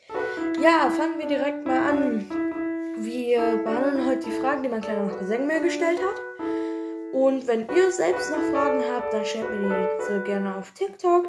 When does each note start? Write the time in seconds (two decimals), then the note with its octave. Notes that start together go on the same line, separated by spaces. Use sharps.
0.09 A4
0.14 F#4 B4
0.37 E4
0.58 E4
0.79 E4
1.22 D4
1.66 E4
1.88 D4 F#4
2.30 E4
2.52 E4
3.38 E4 A4
3.66 D4 F#4
3.95 E4
4.24 E4 A4
4.81 A4 D5
5.10 F#4 B4
5.53 D4 F#4
5.97 F#4 B4
6.39 E4 A4
7.69 F#4 B4
8.12 F#4 B4
8.34 E4 A4
8.55 A4 D5
8.99 A4 D5
9.42 F#4 B4
9.64 B4
9.70 A4 D5
9.99 F#4 B4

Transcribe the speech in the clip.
Ja, fangen wir direkt mal an. Wir behandeln heute die Fragen, die mein kleiner Cousin mir gestellt hat. Und wenn ihr selbst noch Fragen habt, dann stellt mir diese gerne auf TikTok.